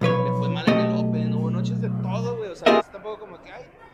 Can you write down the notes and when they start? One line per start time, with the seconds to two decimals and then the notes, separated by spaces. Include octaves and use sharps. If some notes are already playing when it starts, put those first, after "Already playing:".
0.01 B1 F3 B4 C#5
0.67 B1 A3 G4 D#5
2.66 F4 G4 G#4 A#4 D#5 E5